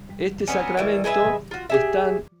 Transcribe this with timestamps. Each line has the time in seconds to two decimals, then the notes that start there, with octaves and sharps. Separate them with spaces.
0.47 F#3 B3 C#4
0.77 D#3 E3 G3
1.04 G#3 G#4 B4 E5
1.51 F4 F#4
1.70 G4 G#4 E5